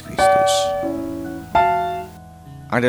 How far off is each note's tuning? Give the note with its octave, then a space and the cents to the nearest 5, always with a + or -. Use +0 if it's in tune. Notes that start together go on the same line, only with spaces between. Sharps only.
D5 -35 F#5 +45
C#4 +0 E4 +0
F#4 +0 F5 -10 A5 +0